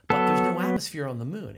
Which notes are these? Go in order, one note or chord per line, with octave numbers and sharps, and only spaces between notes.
F#3 B3 A4